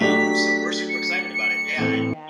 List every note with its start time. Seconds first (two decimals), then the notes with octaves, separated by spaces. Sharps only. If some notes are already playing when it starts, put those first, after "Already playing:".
0.01 F#3 A3 D4 G4 B6
0.89 C#7
1.34 C#7
1.77 A2 E3 A3 C4